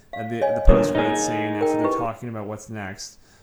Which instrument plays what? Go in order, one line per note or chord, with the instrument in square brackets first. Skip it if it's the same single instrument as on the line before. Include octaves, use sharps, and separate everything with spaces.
[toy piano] F5
C#5 D#5 G#5
[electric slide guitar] G2 A#2 D3 [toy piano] A#4 C#5 D#6
[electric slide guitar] D#4 G#4
[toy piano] A#4 G5
E4 G4 B4